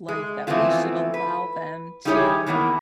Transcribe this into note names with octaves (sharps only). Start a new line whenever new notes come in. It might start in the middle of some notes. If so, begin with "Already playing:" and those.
G#3
E3 F3 A3 B3 C4 F4
B4
G3 D#4 E4 G4 G#4 C#5
D#3 E3 A#3 B3 A#4